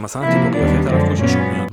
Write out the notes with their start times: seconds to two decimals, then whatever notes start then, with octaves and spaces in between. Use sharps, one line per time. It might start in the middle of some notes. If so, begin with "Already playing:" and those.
0.23 C3 F3 A#3 E4
0.55 D#2 D#3 G3 B3 D4
0.89 F#2 D3 F3 G#3 C4
1.21 A#2 F#3 B3 C#4